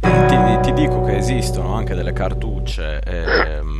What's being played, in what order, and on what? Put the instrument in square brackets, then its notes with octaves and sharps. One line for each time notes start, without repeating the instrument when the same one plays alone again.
[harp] D#1 B2 F#3 F#4 G#6 D#7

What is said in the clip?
ti, ti, dico che esistono anche delle cartucce eh,